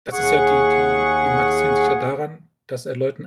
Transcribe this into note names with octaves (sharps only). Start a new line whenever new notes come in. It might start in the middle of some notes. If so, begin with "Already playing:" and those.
D#2 G#4 F#5 C#6